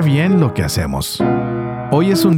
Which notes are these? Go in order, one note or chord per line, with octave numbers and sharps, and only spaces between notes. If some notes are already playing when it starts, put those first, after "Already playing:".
Already playing: A1 D#3
G#4
C#2 B2 F4
E4